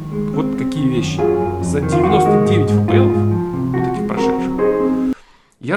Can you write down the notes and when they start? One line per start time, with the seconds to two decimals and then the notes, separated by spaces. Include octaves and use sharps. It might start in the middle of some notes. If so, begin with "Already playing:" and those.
Already playing: D#3
0.12 G#3
0.34 C4
0.55 C4
0.76 D#3
0.97 F#2
1.18 F#3 F4 G#4
1.40 F#2
1.62 F2
1.82 D#3
1.92 F4
2.04 D#3 F#4
2.25 G#3
2.46 G#2
2.67 G#2
2.88 G#2 F4
3.10 G#2
3.31 F3
3.53 C3
3.74 F3 F#4
3.95 G#3
4.16 C4 F#4 A#4
4.38 F#3
4.58 D#4 G#4 C5
4.80 C4